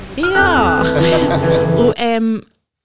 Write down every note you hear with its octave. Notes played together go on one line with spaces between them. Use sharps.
F6
F2 F#6
F2
E3
E3
F#1
E3
E3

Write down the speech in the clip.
Ja, und ähm,